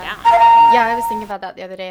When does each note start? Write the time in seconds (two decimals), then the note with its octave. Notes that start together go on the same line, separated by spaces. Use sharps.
0.25 A#5
0.32 F5
0.39 A#5